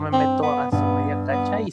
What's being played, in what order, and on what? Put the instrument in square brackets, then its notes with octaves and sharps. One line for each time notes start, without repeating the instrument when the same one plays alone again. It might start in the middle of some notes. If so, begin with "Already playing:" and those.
Already playing: [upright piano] G2
[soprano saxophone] C4
B3
[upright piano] G2 [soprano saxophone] B3
[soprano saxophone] B3